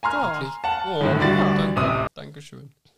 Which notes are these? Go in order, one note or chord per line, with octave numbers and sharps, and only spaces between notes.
G#5 A#5 C6 F6
F#5 A5
A2 D3 D#3
D2 G3 F#4 A6
A1 C3 D#6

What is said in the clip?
Doch. Wirklich? Oh, Ja. danke, danke schön.